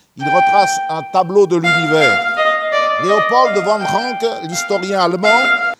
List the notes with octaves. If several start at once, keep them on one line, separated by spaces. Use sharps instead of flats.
G5
F5
F5
D#5
D5
D#5
F5
G5
F5
F5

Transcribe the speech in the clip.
Il retrace un tableau de l'univers. Léopold van Ranke, l'historien allemand,